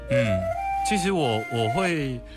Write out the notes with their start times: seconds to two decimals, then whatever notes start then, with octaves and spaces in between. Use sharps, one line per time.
0.09 C#5
0.24 E5
0.40 E5
0.49 F5
0.56 G5
1.20 F5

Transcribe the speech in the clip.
嗯。其实我我会